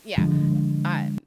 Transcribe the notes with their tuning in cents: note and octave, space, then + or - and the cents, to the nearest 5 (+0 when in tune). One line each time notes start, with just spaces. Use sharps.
D3 +0 F3 -15 G#3 -20